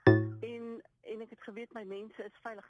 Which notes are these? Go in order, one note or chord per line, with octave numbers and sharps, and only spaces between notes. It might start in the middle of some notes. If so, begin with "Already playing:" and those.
A2 F#4 A6